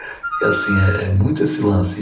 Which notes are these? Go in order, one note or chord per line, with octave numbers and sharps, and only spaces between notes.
F6
D#6
F6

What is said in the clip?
E assim, é, é, muito esse lance.